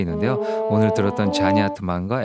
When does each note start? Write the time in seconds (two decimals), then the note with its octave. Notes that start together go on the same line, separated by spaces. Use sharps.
0.08 G#3
0.38 A3
0.97 B3
1.27 D4